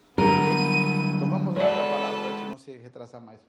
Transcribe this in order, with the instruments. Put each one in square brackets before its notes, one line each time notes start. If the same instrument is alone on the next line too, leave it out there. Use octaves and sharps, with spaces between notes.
[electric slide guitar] D3 F#3 G3 [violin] B3 D#7 [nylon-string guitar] A#4
[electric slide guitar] G#3 F#4 [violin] A4 B4 [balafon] C#5 D5